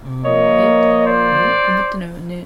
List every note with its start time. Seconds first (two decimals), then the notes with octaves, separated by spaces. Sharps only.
0.24 A#2 F3 A#3 C#5 D#5
1.05 C5 D5